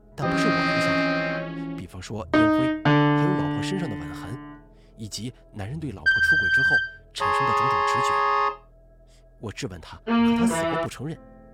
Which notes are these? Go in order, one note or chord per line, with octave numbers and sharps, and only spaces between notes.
E3 F3 C4 C#4 G4 D#5
D#4
D3
G6
G#4 C#5 A5 A#5 C6 D#6
A#3
E3